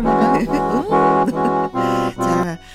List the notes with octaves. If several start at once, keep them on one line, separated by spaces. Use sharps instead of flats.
E3 G#3 C#4 F#4
E3 G#3 C#4 F#4
E3 G#3 C#4 F#4
E3 G#3 C#4 F#4
B2 G3 C4 F4
B2 G3 C4 F4